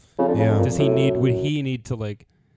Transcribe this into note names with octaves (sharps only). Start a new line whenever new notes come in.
F2 C#3
D3
C#3
D3
F2 A#2
F#2 A2